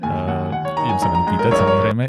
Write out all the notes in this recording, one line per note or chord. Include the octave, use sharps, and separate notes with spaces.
D#2 G#5
D#2 F#5
D#2 F#5
C#5
D#3 A#5
G#5
A#1 A#5
A#5
G#3 A#5
A#4
A#1 C#5
A#4
C#5